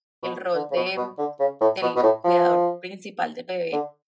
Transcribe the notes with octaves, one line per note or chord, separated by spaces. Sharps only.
B2
D3
C#3
B2
B2
D3
C#3
A2
B2
B2
A2
F3
D3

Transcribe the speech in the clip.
el rol de, del cuidador principal del bebé